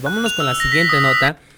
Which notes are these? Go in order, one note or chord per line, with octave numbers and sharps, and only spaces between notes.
F#6
F7
E6
A#6
B6
D#6
B6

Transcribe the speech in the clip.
Vámonos con la siguiente nota